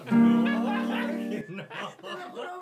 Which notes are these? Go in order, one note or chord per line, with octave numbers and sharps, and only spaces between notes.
G3 A#3 D4